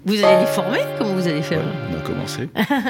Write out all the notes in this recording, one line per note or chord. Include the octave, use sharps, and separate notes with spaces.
D3 G#3 F4 G4 A4 C#5 D#5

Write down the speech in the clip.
Vous allez les former Comment vous allez faire Ouais, on a commencé.